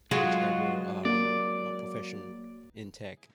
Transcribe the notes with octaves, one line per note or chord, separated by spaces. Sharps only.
F#3 G#3 F4 F#4
A#3 D5